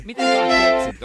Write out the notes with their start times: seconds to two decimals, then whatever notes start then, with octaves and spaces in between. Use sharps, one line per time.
0.19 C4 F4 A4 F5
0.49 E5